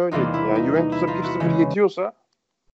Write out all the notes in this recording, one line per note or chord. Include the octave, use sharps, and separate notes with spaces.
E2 C3 E3 G3 A#3 D#4 F4
E4
D#4
D#4
E4
D#4 F4
E4 F#4
C#3 E3 G#3 C#4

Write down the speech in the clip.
öyleydi. Yani Juventus'a 1-0 yetiyorsa